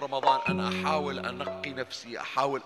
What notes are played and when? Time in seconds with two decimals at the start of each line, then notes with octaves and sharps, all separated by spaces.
0.23 D5 A#5
0.46 F#2 D#7
1.47 E5